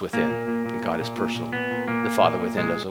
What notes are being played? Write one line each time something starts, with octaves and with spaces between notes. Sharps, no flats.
A#2 A#3
A#2
A#2
A#2
A#2
A#2
A#2
A#2
A#2 B3
A#2
A#2 A#3
A#2
A#2
A#2
A#2 G#3